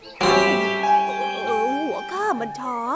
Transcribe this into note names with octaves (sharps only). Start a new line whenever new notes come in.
F#3 G3 C4 C#4 G4 E5
G5 G#5